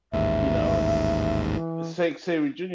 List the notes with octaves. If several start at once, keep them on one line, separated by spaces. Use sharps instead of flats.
A1 D#2 G#2 E5
E3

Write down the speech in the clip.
you know, Zack Sabre Jr.